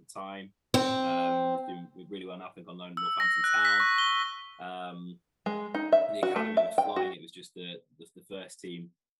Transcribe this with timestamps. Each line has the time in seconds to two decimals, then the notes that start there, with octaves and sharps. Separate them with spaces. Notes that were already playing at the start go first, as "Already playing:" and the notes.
0.74 C4
2.97 E6
3.20 A#6
3.44 F#6
3.65 B6
3.80 C#6
3.98 G7
5.46 G#3
5.74 D#4
5.92 E5
6.23 F#4
6.36 A3
6.57 E5
6.78 G5
6.96 F#4